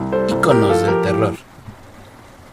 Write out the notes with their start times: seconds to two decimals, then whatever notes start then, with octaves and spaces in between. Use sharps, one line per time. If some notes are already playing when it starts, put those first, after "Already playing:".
Already playing: C2
0.12 G3 A4 C5
0.31 C2
0.50 A2 G4 A#4
0.62 G4
0.69 F3 F4 A4
0.88 F3 G4 A#4
1.07 A2 G4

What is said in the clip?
Íconos del terror.